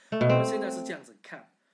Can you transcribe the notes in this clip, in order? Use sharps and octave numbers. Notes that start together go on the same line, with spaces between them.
A3
B2
C4